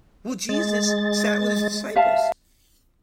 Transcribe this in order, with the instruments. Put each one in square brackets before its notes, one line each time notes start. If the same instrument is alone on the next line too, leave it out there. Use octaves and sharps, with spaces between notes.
[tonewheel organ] G#3 A6
[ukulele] E5 F5 A5